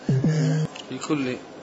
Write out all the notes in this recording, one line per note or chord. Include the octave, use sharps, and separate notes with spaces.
C3
D#3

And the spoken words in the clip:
في كل